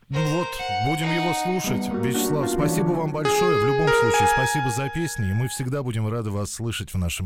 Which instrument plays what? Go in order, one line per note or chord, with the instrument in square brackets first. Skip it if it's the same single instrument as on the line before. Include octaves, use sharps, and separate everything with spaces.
[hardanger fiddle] A#4 C5
F#5
D#4 F#5
[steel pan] G3 B3
A#3 F#4
C#4 D4 F#4
B3 F4
E3 F#3 D4 C#5
D3
[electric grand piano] G#4
A#4
G#5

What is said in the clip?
Вот, будем его слушать. Вячеслав, спасибо вам большое. В любом случае, спасибо за песни, и мы всегда будем рады вас слышать в нашем